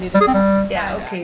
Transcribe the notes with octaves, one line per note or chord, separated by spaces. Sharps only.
G3
G#4
C4
G3